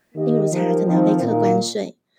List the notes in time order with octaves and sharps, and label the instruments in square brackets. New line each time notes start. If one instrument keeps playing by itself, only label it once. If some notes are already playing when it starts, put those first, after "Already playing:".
[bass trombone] D#3 [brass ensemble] A#3 G4 D#5
[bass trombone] F3 [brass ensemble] A#3 D#4 G4 A#4
[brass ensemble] D#3 C4 D#4 [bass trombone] F3
[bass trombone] A#2 [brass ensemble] D#3 A#3 D#4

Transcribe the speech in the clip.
例如茶可能要被课关税，